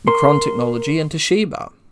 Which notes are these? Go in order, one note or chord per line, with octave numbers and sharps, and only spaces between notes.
A#4 C6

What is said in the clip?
Micron Technology, and Toshiba.